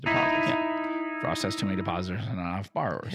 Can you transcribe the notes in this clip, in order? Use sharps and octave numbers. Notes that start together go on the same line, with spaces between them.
D#4 E4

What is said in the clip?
deposits. Yeah, Frost has too many depositors and not enough borrowers,